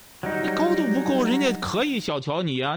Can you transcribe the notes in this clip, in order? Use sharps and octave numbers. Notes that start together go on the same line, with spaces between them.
F#3 G3 D#4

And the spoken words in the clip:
你高度不够，人家可以小瞧你啊。